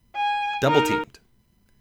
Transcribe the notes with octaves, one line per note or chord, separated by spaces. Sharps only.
G#5
D#4 A#4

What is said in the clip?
double teamed